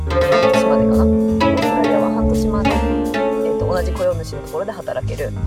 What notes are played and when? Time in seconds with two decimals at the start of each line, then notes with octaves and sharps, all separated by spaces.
0.10 D3 F3
0.21 D3 F3
0.32 F3 A3
0.43 A3 C#4
0.53 A3 C#4
1.40 C#4 E4
1.57 E4
1.62 A#3 D4
1.84 A3 C#4
2.65 C#4
2.71 A#3 D4
3.14 A3 C#4